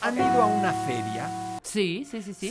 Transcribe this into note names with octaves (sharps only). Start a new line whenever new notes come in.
A2 F#3 F#4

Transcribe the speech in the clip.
¿Han ido a una feria? Sí, sí, sí, sí.